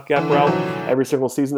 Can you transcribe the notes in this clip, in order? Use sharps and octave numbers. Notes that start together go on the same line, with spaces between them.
D3 E3
D#3 F3
E3 F#3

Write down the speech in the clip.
route every single season.